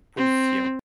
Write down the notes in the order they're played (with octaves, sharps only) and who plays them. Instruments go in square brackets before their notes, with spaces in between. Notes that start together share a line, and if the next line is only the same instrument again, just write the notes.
[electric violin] C4